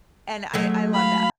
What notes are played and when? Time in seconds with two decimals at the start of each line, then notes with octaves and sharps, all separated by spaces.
0.54 F#3 G#3 A3
0.94 F5 B5